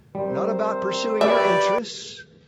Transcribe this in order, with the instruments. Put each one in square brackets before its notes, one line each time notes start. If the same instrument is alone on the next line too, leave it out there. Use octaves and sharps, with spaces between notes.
[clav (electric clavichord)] G3 [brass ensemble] C4 A#4 C5
[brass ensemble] G4 [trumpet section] B4 C#5 D5 [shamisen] E5